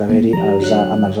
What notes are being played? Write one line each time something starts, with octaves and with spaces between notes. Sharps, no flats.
A#3 B3
F3 G3 A#5
D3 F#3 F#6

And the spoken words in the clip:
haver-hi amb els